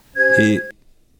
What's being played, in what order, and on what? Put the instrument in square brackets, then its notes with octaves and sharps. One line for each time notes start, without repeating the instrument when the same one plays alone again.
[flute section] C#4 G4 C5 G#6